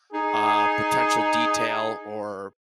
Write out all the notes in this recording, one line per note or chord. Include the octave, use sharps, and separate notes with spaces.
D#4 G#4